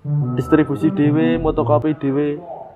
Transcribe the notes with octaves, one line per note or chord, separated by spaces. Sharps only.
D3
B2
D#2
G#2
G3
C3
B3
F1
A#2